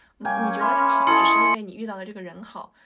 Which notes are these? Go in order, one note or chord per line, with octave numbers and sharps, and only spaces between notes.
A#3 C#4 G5 G#5
E5 B5 C6 D6 F6
E4 G#4 A4 D#5 C6 C#7